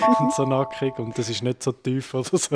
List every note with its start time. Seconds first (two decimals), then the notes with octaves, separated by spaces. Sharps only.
0.02 E5 A5 C#6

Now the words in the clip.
und so nackig. Und das ist nicht so tief oder so.